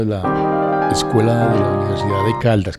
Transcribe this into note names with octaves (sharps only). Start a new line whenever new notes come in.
D#3 G3 C4 G4
D#5
F5
D5
F5
G5
G#5
G#5
G5
C3 G3 D4 F4 F5
D#5
G#5
A#5
C6
A#5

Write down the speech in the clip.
de la escuela de la Universidad de Caldas,